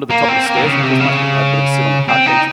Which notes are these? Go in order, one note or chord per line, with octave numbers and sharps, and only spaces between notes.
A#3
C4
A#3
D#3
C#3
C3
C#3
C4
D#4